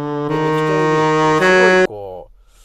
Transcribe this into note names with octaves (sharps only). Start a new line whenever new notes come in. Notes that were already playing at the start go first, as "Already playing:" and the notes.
Already playing: D3
D#3
F#3